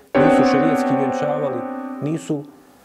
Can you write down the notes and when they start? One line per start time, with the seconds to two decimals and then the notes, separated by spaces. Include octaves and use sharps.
0.15 B3 C4 D4 G4 C#5